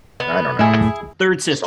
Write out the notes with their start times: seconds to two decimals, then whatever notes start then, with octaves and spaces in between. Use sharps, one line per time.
0.20 B3
0.59 A2 A3 E4 G#4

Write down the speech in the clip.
I don't know. Third sister.